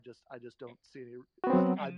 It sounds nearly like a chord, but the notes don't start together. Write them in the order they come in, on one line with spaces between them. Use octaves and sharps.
F#4 B3 C4 F#3